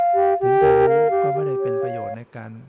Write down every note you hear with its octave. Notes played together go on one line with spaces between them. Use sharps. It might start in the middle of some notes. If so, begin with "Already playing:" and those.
Already playing: F5
G4
G4
A#4
F5
G4
G4
C#5
F5